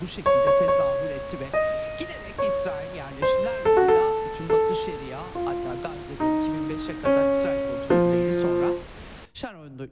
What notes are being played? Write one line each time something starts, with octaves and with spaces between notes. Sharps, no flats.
C#5
C#5
C#5
D#5
C#5
C5
A4
F#4
A4
A4
F4
D#4
C#4
F3